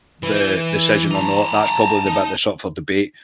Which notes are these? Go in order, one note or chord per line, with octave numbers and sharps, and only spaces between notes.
E3
A5 A#5
D#4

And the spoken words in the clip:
the decision or not, that's probably the bit that's up for debate.